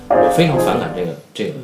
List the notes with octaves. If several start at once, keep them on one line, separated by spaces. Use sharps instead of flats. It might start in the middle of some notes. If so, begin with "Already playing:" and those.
F3 C4 D#4 G#4 D5 D#5 F5
F3 C4 D#4 G#4 D#5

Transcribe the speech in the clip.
我非常反感这个这个。